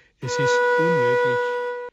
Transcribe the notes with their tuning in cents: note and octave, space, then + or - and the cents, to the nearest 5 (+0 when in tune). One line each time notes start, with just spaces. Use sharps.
B4 -20